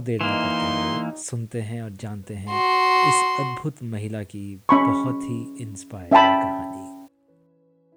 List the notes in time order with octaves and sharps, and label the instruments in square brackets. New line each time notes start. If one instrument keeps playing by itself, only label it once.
[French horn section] D#2 A#2 D#4 [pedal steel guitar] E3 A#3 [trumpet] C6
[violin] F#4 C6
[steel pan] C#4 B5 C#6
C#4 E5 G5 A5 B5